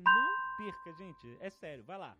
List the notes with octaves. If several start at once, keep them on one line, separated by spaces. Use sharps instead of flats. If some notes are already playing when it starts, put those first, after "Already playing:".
B5 C6 G6 F7